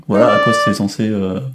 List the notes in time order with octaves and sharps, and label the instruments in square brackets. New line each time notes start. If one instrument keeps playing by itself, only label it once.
[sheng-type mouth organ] D#4
D4
D5